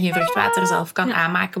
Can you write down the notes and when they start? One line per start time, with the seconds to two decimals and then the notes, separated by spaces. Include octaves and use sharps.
0.13 F#5
0.20 E5
0.28 B4
0.35 G4
0.43 A#4